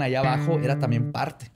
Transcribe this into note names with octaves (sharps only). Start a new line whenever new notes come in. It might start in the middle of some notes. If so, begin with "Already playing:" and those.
D3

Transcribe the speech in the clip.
allá abajo era también parte.